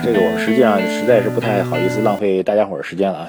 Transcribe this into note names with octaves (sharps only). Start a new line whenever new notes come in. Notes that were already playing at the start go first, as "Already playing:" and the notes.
Already playing: E2
A3
A3
D4
B2
B2
D4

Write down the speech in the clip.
这个我们实际上实在是不太好意思浪费大家伙儿时间了啊。